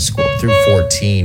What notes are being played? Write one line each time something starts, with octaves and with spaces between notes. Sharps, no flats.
C#5
C#5